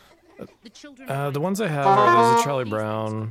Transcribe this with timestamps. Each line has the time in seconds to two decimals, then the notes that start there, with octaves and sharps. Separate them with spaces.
1.85 G3
1.96 G#3
2.06 F4
2.17 A#3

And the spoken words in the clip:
Uh, the ones I have are there's a Charlie Brown.